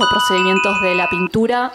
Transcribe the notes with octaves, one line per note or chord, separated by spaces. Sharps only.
B5 D#6 F#6 F#7
F#7
E7
D#7
D#7
E7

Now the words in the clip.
o procedimientos de la pintura